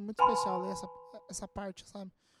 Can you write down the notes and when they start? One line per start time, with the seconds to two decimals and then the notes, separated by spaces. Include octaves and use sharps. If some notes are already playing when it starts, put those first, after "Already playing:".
0.19 B4 G#5 A5 B5 C6